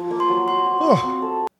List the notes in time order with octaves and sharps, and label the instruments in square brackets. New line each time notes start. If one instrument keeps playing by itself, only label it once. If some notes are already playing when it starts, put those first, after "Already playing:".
Already playing: [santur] F3
A#3
[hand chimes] C6
[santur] F#3
[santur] F#4 [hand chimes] C6
[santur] F#4
F#4
C4
A4